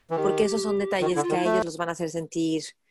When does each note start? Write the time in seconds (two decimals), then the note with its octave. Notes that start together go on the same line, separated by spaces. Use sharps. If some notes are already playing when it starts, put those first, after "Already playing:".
0.11 E3
0.16 D#3 G4
1.01 D#3 F#4
1.12 D3 E4
1.23 F4
1.30 D#3
1.34 E4
1.45 A3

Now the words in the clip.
porque esos son detalles que a ellos los van a hacer sentir